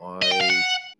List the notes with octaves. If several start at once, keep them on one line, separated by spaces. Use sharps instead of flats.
D#5
G5
F5
F#5